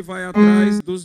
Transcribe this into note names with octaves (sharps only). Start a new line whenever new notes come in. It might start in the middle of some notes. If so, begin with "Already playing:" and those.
G#3